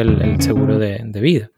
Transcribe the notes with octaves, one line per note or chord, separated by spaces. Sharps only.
E2 C#3 G3
A3
C#4
C#3 C4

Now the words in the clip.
el, seguro de, vida.